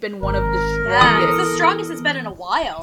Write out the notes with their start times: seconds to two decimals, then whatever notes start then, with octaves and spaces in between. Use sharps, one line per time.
0.23 G#1 A#4
1.01 E3 B3 A4 D#6